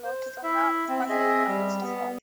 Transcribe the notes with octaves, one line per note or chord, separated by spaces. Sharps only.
C5
E4 E5
C4
C4 G#4 D#5 E5
G3
B3